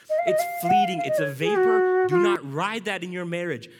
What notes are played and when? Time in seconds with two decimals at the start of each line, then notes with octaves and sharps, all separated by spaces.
0.10 D#5
0.19 F5
0.28 D#5
0.39 F5
0.64 F5
0.69 F#5
0.84 F5
0.98 F5
1.08 D#5
1.18 C#5
1.41 G#4
1.56 F#4
2.10 F#4
2.15 F4